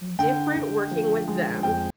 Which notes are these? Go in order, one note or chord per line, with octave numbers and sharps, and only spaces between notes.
D3 G5
D3
F3
G#3
F2 G5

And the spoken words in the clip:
different working with them